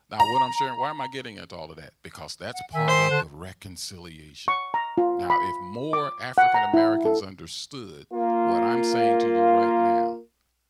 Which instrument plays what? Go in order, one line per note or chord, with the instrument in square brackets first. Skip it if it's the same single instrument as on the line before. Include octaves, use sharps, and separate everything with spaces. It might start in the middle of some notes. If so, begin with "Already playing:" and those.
[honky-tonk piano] A#5
[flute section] F#5
[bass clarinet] D#3 [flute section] E5 G#5
[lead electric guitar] C5 [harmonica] C6
[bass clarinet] D3 [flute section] A5 F#6
[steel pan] C#6
A#5
F4
B5
D6
F#5
A#5
E4
A4
[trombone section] A#3 F4